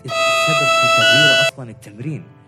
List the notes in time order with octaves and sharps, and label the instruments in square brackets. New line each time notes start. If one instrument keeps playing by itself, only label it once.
[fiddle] E5 [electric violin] D#6
[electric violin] E6
F#6